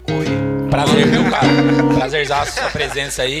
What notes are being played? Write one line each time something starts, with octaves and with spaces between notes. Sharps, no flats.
D#3
G#2 C#3
B2 D#3 G3 A#3 B3
C#3 B3 D4 E4 A#4 A#5